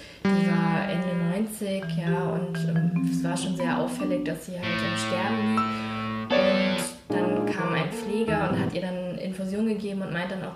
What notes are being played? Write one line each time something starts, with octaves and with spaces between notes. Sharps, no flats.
G3
E3
G4
E3
F3
C4
B3
D4
A2
E6
F3 B3 A4 C#5 D5
A#2 G#3 D4 D#4 F4 G#4
E3 A#4 C5 D6
A#3 A4
E2 D#3 A5 E6
G#2 B2 E3 G3 C4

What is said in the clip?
die war Ende 90, ja, und ähm, es war schon sehr auffällig, dass sie halt im Sterben liegt. Und dann kam ein Pfleger und hat ihr dann Infusion gegeben und meint dann auch